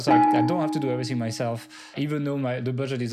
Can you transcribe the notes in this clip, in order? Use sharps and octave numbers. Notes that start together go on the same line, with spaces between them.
D#4 G#5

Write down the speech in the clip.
So I, I, don't have to do everything myself, even though my the budget is